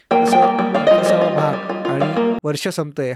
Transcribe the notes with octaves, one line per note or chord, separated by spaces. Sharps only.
A#3 G5
G3 G5
A#3
G3
G3 F5
F4 D#5
C5
G3 D#5
F4
G3
G3
F4
F4
G3 F5
A#3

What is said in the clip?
तसं पंचवीसावा भाग आणि वर्ष संपतंय.